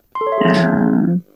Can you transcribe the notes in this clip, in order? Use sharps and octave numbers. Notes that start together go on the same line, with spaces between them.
C6
A4
C#5
E5
G#4